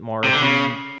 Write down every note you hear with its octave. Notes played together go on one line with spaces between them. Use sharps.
C3
D3
C#3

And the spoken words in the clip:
more. He